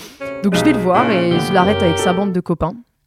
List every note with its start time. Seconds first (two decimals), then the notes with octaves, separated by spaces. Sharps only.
0.21 D2 C3 C#4
0.52 B1 G#3 D#4 G4
0.94 A#2 C#3 F3 A3 A#3 C#4 D#4 E4
1.31 D#2 D3 A3 B3 D4 G4
1.62 F#1 C4 A#4 C5 C#5
1.99 B2 A4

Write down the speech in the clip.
Donc je vais le voir et je l'arrête avec sa bande de copains,